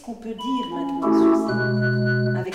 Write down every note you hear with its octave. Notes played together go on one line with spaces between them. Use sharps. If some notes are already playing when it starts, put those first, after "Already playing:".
B5
C#4
A3 C#4 E4 F#4 G4 A4
B2 G#3 F#6